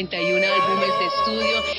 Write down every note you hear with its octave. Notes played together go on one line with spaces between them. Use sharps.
D5
C#5
C#5
C#5
D5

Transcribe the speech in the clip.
91 álbumes de estudio,